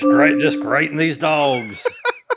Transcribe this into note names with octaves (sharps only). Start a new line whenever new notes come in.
D4 C5 D6